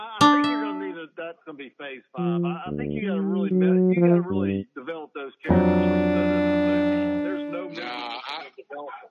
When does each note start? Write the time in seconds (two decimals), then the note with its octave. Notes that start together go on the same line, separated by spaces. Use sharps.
0.21 D4
0.44 E5
2.18 F3
2.66 D2
3.01 G3
3.51 F#3
3.96 F3
4.30 G2
5.49 F2 F#3 D4